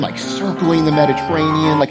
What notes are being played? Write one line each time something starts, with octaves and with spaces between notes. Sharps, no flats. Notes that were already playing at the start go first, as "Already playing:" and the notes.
Already playing: A#1 A#2
C3
D2
C#3 G5 A5
F#2
C#6
C6
C#3 A5 B5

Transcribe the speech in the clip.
like circling the Mediterranean like